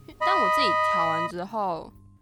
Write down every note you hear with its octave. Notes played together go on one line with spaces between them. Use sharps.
D#5 B5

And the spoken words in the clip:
但我自己调完之后，